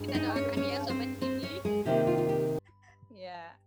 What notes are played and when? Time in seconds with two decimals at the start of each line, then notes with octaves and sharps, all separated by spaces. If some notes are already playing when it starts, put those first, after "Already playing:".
Already playing: G2 G#3
0.08 C#5
0.15 D#4 D#5
0.36 C#4 C#5
0.57 C#4 C#5
0.89 C4 C5
1.21 C4 C5
1.43 C#4 C#5
1.65 G#3 G#4
1.85 C3 D#3 A#3 F4 G4
2.07 F4
2.18 F4
2.29 G4